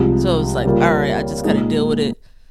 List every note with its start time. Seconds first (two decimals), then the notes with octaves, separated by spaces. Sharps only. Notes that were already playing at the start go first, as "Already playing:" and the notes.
Already playing: C2 C3 F3 G#3
0.65 C#3 G3 A#3 F4
1.44 A#2 G#3 D#4 G#4